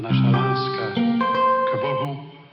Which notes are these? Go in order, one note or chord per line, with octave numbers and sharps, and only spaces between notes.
C2
G4
A#3
C5
C5